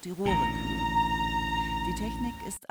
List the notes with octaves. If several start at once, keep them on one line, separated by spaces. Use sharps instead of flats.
A1 D2 A#2 A#5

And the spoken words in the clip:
die Rohre kühlen. Die Technik ist